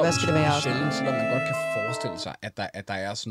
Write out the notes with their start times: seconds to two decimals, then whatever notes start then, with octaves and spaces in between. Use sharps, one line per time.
0.04 G2 A#2 C#4 G#5 E6
0.64 C#3 D5 F5
0.80 D#3 A3 C4
1.04 E5
1.53 C6
1.88 D#4 A4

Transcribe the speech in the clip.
hvad skal det være. Og sådan sjældent, selvom man godt kan forestille sig, at der, at der er sådan